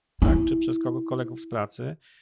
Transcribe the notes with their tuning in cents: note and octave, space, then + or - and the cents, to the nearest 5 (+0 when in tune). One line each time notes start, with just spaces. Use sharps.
E4 -5